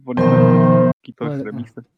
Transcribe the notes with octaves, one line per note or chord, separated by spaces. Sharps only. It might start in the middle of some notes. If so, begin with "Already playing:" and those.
B2 D#3 F3 F#3 B3 A#4 C5 E5